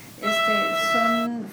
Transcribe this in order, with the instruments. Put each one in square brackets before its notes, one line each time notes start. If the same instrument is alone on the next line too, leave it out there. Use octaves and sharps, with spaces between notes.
[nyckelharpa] E5
E5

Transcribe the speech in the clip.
este, son